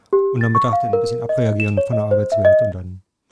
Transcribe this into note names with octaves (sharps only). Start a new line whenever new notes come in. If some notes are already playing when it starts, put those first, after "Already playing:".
G4
A6
C#6
F5
A#4
D#5
E7
C#5
D#5
C5
E5
D#5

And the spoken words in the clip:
und am Mittag dann ein bisschen abreagieren von der Arbeitswelt und dann